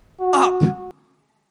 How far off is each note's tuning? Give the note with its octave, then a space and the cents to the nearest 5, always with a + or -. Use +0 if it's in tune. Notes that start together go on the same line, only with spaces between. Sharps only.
F#4 -20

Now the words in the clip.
up.